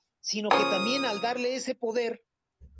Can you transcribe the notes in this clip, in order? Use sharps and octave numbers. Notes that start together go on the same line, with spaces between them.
C#3 F3 A#3 C#5 D#6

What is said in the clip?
sino que también al darle ese poder